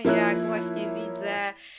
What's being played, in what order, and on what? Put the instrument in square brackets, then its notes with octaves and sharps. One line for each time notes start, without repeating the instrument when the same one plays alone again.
[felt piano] F3 A#3 E4 C#5 F#6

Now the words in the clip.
jak właśnie widzę,